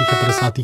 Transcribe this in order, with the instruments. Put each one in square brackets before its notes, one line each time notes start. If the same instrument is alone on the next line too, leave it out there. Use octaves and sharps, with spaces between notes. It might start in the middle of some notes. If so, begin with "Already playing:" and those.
Already playing: [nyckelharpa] E5
[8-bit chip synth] F#4
G4
F#4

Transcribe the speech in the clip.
a 50.